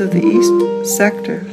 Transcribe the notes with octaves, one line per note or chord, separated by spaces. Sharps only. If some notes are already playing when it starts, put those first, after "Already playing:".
F3
E4
F4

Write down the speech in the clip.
of the east sector